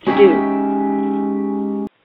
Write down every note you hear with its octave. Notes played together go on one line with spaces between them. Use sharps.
G#3 C#4 D#4 G4 E5